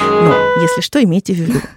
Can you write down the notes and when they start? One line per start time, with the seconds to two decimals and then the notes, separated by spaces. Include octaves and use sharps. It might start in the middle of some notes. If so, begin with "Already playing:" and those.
Already playing: F#2 D#3 G#3 G#4
0.31 B4